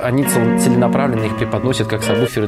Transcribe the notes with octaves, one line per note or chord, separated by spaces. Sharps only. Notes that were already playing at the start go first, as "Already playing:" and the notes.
F#3 A#3
A2
A#4 D5